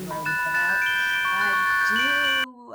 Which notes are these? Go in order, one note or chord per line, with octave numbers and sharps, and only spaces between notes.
B5
F#6 A6 E7
B5
F#6 A6 E7
G6
D7 G7
G6
D7 G7
C#6
F#6 A6
C#6
F#6 A6
G6
D7 F#7
G6
D7 F#7